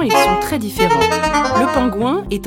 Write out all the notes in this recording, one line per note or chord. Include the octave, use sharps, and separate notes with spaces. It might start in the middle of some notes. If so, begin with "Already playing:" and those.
A4
C#4 F4 G#4
A4
A#4
A4
D#4
D#4
D4
C4
F4
D#4